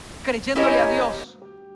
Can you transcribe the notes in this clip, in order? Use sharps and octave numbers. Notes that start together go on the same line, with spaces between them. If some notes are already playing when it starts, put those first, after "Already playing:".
C#4 E4 G4 A#4 C#5 D#5